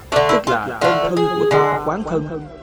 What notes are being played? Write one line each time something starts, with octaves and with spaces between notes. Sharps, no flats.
D3 A3 D4
E4
F4
D3 A3 F4
G#4
D3 G#3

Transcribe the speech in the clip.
Tức là trên thân của ta quán thân